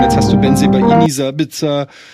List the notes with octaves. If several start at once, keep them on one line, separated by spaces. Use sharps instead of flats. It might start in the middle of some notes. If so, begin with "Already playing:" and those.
Already playing: C2 A#3 F5 G5
G#2
G3
C4
G3
A#3
F5